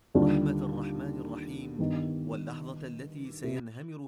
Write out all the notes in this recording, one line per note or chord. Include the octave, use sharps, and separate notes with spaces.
D#2 D3 G3 D4 F4
G2 D#3 B3
C3